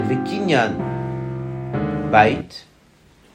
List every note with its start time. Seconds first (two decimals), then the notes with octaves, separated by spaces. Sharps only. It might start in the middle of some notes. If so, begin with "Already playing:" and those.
Already playing: G#2 F3 C4 G4 C5
0.79 C2 C3 F3
1.73 D#2 D3 G#3 D4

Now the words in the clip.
vekinyan bait,